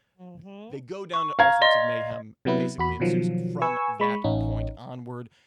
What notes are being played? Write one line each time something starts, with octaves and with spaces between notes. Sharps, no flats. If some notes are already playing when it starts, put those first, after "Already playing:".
C#6
F5 A#5 G#6
D5 D#5 C6
C3 F#3 B3 E4 B4
E2 F#4 B5
B2 D#3 F3 F#3
B4 G#5 C#6 E6
G#3 B5 C#6
A1 C#4 D#4